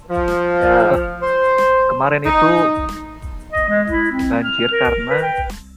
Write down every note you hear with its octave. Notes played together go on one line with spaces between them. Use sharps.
F3
C5
D#4
D#5
G#3
E4
C4
F6
A#4
B4
G5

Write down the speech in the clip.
Ya, Kemarin itu banjir karena